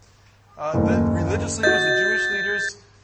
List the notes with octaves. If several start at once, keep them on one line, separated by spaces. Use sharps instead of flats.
F#1 D#2 A2
F#4 D#5 G6 A6